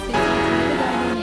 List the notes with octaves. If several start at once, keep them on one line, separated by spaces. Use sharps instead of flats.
E2 C#3 F#3 C#4 E4 G#5
A5
G#5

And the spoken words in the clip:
Sesli Betimleme Derneği'ne